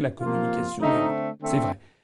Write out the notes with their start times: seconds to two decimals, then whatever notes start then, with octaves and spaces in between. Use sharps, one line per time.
0.20 C3 F3 A#3 F4
0.81 D3 A3 C4 D#4
1.41 D3 A3 C4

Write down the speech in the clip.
la communication et autres. C'est vrai.